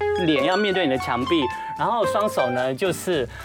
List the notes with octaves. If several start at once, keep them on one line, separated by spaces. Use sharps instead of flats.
G#4
G#6
C#5
F#6
F#5
C#6
C6
A5
C5
G5